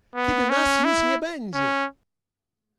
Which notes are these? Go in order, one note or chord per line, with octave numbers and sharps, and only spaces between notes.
B3
C#4
E4
C#4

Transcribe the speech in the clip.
kiedy nas już nie będzie.